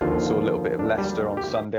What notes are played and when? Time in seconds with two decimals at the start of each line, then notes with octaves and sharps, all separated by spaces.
0.01 D#2 D3 F3 F4
0.79 D4
0.98 G3
1.37 G4